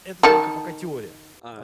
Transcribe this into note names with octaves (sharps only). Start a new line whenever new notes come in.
D#3 A4